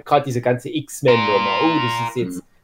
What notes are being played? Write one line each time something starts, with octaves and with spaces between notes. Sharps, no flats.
F4 A#4